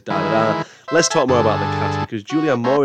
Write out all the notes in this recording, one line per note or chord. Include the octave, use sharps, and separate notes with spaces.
D#3 E3 G#3 E4
C5 E5
A4 E5 G#5
G2 D3 G#4 A4
F#4
A3 C#4 C5 A#5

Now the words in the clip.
da da da. Let's talk more about the cast because Julianne Moore